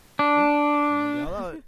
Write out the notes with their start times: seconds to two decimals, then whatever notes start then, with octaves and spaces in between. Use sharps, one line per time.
0.19 D4